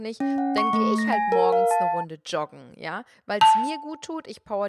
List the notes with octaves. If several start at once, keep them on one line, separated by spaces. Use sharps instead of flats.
C#4
F#5
C#6
A3
A#6
G#5
A#4
F5
A5
A5